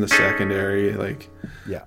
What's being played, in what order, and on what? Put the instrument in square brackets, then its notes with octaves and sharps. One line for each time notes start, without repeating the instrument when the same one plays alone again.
[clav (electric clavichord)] C#4 D#4 G#4 A4